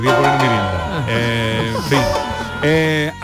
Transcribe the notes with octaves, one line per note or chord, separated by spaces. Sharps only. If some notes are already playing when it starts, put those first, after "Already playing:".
F3 F#4 C5 D5
C#3 A4 F#5
B2 D3 C#4
F#3 D4 A#4 D5
A4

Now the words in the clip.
dio por el Mirinda. Eh, en fin. Eh,